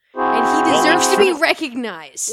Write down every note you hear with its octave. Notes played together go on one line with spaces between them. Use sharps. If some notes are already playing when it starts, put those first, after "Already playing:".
C4 E4 F#4 G#4 C5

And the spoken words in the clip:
and he Well, deserves to be recognized.